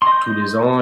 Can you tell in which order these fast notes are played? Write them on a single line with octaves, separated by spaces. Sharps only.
C6 D#5 G6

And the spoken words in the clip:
tous les ans.